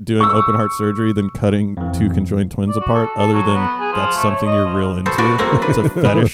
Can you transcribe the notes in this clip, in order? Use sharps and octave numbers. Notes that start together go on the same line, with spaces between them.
C#6 E6
F2 E3
D5
F#4
A4
A4
F#3
B3
G#4
F3
A3
C#5
D#5
F3
B3 F#4 A4 C5
F#4 A4 B4 D5 E5
F#3 A3 A#3 C4 E4 F#4
D4 B4
E3 B3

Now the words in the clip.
doing open heart surgery than cutting two conjoined twins apart, other than that's something you're real into. It's a fetish